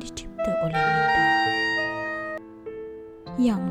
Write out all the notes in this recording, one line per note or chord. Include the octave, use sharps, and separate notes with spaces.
E5
A#4 G5
A#5
D#5